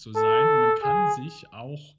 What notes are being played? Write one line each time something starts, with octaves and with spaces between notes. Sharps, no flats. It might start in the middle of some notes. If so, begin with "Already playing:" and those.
A4
G#4